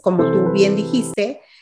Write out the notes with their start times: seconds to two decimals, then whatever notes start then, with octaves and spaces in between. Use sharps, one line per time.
0.18 C3 E3 A4 C5
0.33 A4
0.46 B4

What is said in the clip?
Como tú bien dijiste,